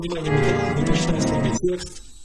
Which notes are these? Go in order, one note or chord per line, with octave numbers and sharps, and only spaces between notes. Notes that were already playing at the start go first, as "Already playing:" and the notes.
E2 A#2 D3 G4 G#4 F5
E3 F#3 G3 A#3 B3 E4
A2 F#3 A#3 C4 D#4 E4